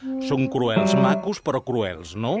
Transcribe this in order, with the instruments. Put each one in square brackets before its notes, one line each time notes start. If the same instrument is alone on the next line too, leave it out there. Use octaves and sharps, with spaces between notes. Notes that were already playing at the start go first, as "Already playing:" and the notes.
[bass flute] C4
[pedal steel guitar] F#3 G3 [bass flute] E5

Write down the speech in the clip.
són cruels, macos però cruels, no?